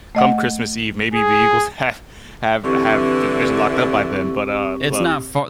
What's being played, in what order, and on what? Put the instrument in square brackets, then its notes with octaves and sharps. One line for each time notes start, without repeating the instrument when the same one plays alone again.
[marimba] A3 D#5 F#5
[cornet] G#4
[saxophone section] D3 E3 [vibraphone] C4 G4 C#6